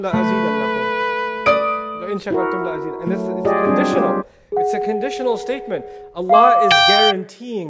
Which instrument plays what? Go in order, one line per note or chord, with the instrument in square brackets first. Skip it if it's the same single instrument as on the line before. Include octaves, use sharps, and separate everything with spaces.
[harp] A3 [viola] B4
[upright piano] D5 D#6 D7
[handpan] E4 F#4 A#4
F#3 A3
F4 G4 G#4 D5 D#5
F#3 G3 C4 D4 G#4
F4 G4
[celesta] G#4 F#5
F5 D6
[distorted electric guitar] G5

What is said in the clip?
la azidannakum. And it's, it's conditional. It's a conditional statement. Allah is guaranteeing